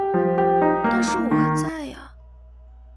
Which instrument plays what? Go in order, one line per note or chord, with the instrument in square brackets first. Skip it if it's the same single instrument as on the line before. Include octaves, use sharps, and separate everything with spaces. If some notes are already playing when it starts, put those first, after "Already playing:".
Already playing: [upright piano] G4
F3
G4
D#4
A#3
A#3
D#3